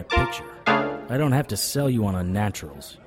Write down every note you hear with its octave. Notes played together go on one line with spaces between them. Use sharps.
F4 A#4 A5 D6
C#2 C#3 A3 D4 G#4 F5